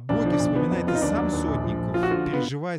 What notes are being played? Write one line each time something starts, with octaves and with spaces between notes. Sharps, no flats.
B1 D4
F3
D4
B1
F3 B3
F2
F2 F4
D#4
D#2 D4
F#3
D#2
A#1
F3
A#1
F3 F4
F#4
D3 F4
B3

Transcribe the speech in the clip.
Боге вспоминает и сам Сотников, переживая